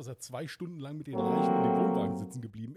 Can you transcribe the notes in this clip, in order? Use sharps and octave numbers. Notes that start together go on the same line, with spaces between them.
F#3 G3 A3 A#3 C4